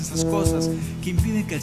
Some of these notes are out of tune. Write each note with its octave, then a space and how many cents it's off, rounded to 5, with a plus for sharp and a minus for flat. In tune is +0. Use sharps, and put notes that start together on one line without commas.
E3 -20
E3 +35